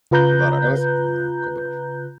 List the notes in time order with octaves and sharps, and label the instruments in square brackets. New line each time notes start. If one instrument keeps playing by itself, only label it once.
[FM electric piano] C#3 F4 B4 A#5 F#6 G6